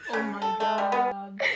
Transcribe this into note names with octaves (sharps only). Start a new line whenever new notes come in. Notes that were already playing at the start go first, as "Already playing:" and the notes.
C#3
A4
A3
G3
B3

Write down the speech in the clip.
Oh my god.